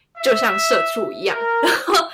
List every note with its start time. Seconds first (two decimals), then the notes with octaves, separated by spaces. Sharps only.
0.17 E5
1.28 A#4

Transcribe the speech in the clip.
就像社畜一样。然后，